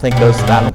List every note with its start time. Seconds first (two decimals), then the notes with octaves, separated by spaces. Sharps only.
0.11 C3
0.17 B2
0.38 G#2
0.47 A2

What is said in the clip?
think those. I don't